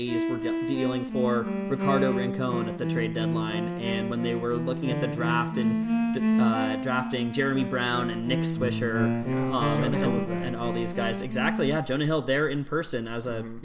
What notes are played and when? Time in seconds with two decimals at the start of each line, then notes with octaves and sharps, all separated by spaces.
0.08 E4
0.43 E4
0.77 C4
1.11 A3
1.44 G3
1.79 G3
2.47 F3
2.80 E3
3.15 E3
3.49 F3
3.83 G3
4.16 F3
4.50 E3
4.85 D3
5.18 E3
5.52 A3
5.86 A#3
6.20 A3
6.54 C4
6.88 A#3
7.55 G3
7.91 F3
8.25 E3
8.57 A2
8.92 A#2
9.26 C3
9.59 D3
9.93 G3
10.28 F3
10.61 F3
10.96 G3
11.29 A3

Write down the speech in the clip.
A's were de- dealing for Ricardo Rincon at the trade deadline, and when they were looking at the draft and uh, drafting Jeremy Brown and Nick Swisher, Yeah, um, and, and, and all these guys. Exactly, yeah, Jonah Hill there in person as a Mm-hmm.